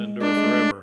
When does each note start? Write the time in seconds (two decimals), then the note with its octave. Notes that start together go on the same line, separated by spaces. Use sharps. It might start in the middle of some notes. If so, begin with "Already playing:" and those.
Already playing: G#3
0.21 G#3 D4
0.37 G#3
0.43 A3